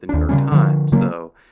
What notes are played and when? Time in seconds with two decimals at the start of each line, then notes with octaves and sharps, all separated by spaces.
0.09 D#2 D4
0.29 C#3 E3 G3 C#4
0.52 D3 F3
0.92 C#3 F#3 A#3